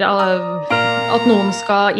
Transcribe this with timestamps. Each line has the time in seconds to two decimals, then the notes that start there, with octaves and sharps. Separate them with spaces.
0.19 D5 A#5 D#6
0.70 A#2 A#4 F5 A#5 F6 D7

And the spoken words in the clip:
eh, at noen skal